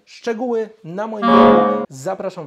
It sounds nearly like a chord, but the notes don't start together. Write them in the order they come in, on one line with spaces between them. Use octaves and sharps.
A#3 C#3 G#3 G#2